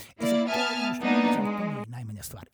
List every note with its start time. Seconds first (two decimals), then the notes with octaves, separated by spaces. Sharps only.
0.19 A#3 E4 D5
0.48 B3 E5 G#5 A5 F6
1.01 A#3 B3 D4 D#4
1.36 G#3